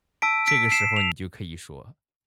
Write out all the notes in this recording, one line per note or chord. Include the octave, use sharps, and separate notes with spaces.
A5 E6 B6 D7
B6 D7
C7 E7
F7